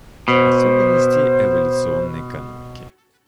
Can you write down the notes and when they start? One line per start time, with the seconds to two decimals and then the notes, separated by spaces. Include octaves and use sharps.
0.28 B2 C5